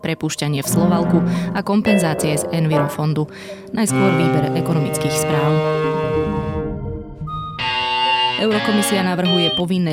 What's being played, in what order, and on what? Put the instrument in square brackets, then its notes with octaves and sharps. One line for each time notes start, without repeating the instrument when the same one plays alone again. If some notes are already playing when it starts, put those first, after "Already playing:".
[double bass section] F1 B2 F3 G3
[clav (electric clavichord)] B1 E5
[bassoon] F2
[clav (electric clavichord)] B1 E3 [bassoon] D4
[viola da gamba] C3
D#3
[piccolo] D#6
[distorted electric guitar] B2 [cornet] A5 [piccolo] F7
[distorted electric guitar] A#2 [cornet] C#4 [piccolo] G#6
[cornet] G4 [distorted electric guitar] D#5 [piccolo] G7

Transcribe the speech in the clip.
prepušťanie v Slovalku a kompenzácie z Envirofondu. Najskôr výber ekonomických správ. Eurokomisia navrhuje povinné